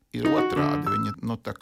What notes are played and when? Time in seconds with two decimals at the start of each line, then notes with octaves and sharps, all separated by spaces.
0.25 D#4
0.37 F#4
0.56 D3
0.86 E6